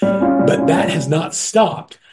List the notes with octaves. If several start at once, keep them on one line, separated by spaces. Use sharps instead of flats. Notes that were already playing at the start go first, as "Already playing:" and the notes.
G3
C#4 F4
G3
C#4 F4
G3